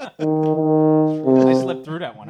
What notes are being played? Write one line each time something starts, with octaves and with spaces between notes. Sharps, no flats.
D#3
D#3
C3